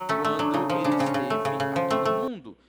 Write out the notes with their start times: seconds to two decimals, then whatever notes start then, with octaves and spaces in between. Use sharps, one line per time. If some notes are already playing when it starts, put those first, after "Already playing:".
Already playing: F#3
0.09 A3 C#4
0.25 A3
0.39 F#3 D4
0.54 C#3 D#4
0.70 F3 D#4
0.84 C#3 D4
0.92 C#4
0.99 C#3 C4
1.06 C#4
1.14 C#3
1.30 A3
1.45 C#3
1.60 C#3
1.76 F3
1.90 A3 C4
2.05 A3